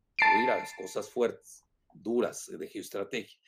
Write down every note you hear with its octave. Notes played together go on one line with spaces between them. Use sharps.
A5 C7 D7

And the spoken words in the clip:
me voy a ir a las cosas fuertes, duras de geoestrategia.